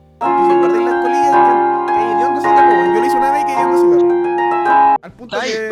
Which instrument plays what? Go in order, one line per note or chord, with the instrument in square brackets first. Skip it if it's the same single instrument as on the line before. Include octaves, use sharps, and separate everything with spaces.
[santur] A#3 C#4 F4 E5
C#5
E5
F5
G5
G#5
G3 C#4 F4 G5
G#5
G#3 C#4 F4 A#5
G5
A#5
A#5
A#5
F3 A#3 F4
G5
G#5
A#5
E5
G#3 C#4 E4 G5